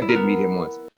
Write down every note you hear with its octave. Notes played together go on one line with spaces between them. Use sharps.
E4
A#4
B3